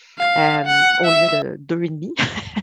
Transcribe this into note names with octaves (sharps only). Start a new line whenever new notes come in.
F5
F#5
E5